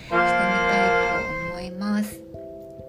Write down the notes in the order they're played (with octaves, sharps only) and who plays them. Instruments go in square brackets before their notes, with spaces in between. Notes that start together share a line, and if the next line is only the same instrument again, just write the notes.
[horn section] F3 A#3 [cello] C5